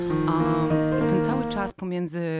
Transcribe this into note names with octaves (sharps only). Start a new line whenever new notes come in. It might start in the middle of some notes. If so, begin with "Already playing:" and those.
Already playing: F3
D#3
A#3
D#3 D#5
C5
A#3 A#4
A#3